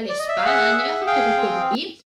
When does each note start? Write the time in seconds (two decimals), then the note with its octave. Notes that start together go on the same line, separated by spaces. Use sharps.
0.09 D5
0.19 D#5
0.29 E5
0.38 F5
0.46 G#4 E5 F#5
0.76 G#4
1.07 G#4 F5 G5
1.37 C4